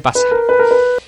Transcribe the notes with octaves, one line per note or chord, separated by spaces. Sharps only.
B4
A#4
B4
A#4
B4